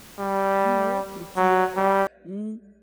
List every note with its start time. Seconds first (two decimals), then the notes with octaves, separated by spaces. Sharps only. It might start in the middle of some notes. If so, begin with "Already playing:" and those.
0.19 G3
1.37 F#3
1.76 G3